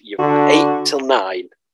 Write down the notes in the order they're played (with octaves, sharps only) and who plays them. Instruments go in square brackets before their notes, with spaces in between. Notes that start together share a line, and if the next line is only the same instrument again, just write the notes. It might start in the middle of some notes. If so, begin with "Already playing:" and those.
[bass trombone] D3 [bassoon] F#4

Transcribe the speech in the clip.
You've eight till nine